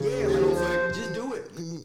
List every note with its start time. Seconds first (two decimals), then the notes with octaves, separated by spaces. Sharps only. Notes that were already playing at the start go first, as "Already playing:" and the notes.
Already playing: C#3
0.15 D#2
0.35 F3
0.56 C5